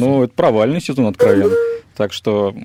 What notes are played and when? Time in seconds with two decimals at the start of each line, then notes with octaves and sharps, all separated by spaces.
1.20 B4
1.27 A#4
1.35 D4
1.42 G#4
1.50 A#4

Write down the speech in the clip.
ну, это провальный сезон откровенно. Так что...